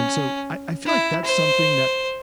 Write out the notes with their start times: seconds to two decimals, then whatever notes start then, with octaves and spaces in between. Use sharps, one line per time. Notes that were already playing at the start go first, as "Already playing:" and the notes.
Already playing: C#4
0.86 E4
1.24 C5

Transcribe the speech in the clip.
And so I, I feel like that's something that